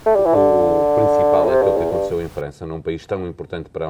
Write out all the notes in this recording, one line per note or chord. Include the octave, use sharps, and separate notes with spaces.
A3
G3
E3
D3
A2
C3
G2
E2
G2